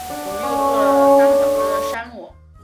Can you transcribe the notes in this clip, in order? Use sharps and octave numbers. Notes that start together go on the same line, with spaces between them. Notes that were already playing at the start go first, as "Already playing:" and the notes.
Already playing: F#5
D4 D5
D4
C#4
A3
C#4
C#4
D4 C#5
D4
D4
A3
A3